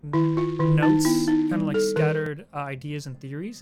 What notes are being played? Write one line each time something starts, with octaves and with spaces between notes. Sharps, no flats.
D#3 E4
F4
D#3 E4
D#4
B3 E4
D#4
G3
A4
D#3 A#4